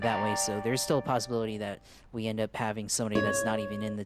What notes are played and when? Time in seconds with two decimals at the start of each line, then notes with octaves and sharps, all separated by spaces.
0.02 D5 G5 G#5 A#5
3.15 C#5